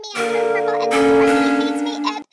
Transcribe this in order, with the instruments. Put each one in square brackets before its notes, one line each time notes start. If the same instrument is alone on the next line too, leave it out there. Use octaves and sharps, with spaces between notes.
[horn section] D3 A#3 [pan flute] A#4
[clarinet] C#4 [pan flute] A4
[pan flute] D4